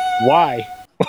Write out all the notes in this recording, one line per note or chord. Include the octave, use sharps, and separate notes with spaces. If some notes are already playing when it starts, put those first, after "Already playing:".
Already playing: F#5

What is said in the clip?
why.